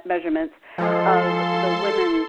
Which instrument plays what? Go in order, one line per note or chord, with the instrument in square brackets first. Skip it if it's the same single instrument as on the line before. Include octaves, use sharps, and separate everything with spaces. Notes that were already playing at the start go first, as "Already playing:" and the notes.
[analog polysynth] F3 G#3 [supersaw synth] A4 C6